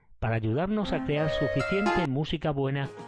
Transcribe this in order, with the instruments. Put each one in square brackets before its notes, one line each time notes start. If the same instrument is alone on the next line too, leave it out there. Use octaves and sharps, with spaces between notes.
[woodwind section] F3 A3 C4
G2 C#5 D#5
[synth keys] F5 E6
[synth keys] F4 G#4 F5 [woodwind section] A4 G#5 A5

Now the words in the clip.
para ayudarnos a crear suficiente música buena